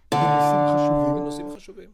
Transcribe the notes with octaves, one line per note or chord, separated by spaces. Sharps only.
D3